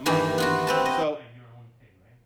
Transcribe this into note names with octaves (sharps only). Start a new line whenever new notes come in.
G2 D#3 E3 A#3 B5
B3 F4 F#4
C4 B4 A5
D#5